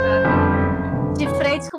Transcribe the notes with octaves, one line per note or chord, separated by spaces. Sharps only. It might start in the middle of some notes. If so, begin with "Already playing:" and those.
Already playing: F#1 C5
F2 D3 G3 B3
F#1
F2 D3 G3 B3
E2 C#5